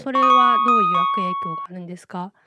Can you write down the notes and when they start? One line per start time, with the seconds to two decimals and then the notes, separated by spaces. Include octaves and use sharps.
0.15 C#6
0.23 D#6
0.30 C#6
0.42 D#6
0.68 D#6
0.95 C#6